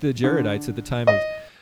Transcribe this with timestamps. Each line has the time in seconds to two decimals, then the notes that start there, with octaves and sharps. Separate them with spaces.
0.24 D3
1.07 D#5